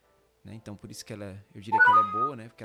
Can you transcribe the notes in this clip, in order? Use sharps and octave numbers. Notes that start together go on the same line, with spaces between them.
A5
F#6
B5
D#6